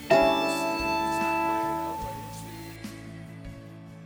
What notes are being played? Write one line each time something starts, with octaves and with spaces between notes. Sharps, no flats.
G3 C#4 D4 E4 E5 A5